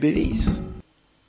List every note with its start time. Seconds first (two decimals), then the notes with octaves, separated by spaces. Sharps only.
0.15 D4
0.23 E4
0.31 A3
0.39 D4
0.47 F#3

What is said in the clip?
bevis.